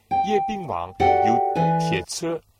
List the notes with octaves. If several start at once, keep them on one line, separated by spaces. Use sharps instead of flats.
G5
F#4 G4 A4 D5 F#5 G5
E3 A4 B4 G#5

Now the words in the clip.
耶宾王有铁车